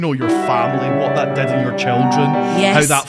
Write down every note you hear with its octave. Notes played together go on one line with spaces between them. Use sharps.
E4
G3 F#4
E5
G3
D5
C#3
C#5
C#3 E5
G3 D5
D5
G3
E5
G3 D5
G3
F#5
B2
A#5
B2 G5
G3
G3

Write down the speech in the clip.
know your family, what that did in your children, how that